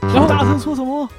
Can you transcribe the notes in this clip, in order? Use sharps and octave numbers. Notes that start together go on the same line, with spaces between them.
G2
F#2
G2
G2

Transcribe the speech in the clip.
然后大声说什么？